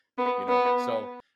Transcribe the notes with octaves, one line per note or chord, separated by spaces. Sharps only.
B3
B3